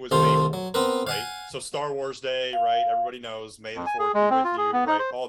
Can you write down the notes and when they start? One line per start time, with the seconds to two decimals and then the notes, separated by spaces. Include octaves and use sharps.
0.11 C2 D#3 A3 F4 C5
0.53 F#3
0.74 B3 C4 A#4 B4
1.07 F5 F#5 G#5
2.53 F5
3.75 F2
3.86 G#5
3.99 G#4
4.14 G#3
4.30 C4
4.44 F4
4.57 G#4
4.73 B3
4.87 D#4
4.99 C5